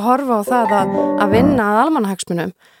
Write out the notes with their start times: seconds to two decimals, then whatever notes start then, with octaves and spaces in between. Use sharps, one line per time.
0.47 C5
0.65 A5 A#6
0.80 G3
0.94 D4 C#5
1.32 B1 A2